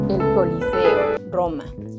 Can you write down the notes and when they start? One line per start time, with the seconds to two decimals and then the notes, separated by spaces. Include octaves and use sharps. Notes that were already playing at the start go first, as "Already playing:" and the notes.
Already playing: C#2 C#3 G#3 B3
0.20 A4
0.61 B4
0.73 A4
0.84 G#4 B4
0.97 D5
1.02 A4